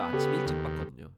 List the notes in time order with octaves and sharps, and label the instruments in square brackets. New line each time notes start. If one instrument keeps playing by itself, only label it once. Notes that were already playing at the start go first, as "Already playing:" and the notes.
Already playing: [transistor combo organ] B3
[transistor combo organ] C#3 [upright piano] G4 A4
[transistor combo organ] D#2